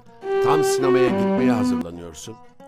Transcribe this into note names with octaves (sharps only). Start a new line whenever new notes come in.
G4
F#4
G3
B3